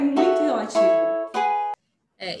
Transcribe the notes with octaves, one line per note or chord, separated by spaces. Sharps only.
F#4 A4 C#5 E5
E4 A4 C#5
G#4 B4 D#5 F#5